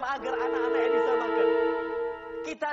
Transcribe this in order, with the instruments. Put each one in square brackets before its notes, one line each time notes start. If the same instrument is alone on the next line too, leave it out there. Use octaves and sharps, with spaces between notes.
[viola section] E4 A4 A#4